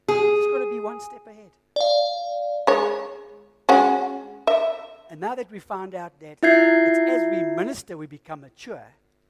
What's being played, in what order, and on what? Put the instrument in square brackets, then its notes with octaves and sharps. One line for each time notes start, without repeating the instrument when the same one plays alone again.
[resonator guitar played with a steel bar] G#4
[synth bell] D5 F5
[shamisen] G#3 C#5
G#3 C#4 F#4
E5
[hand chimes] E4 F4 E5 G6 G#6 C7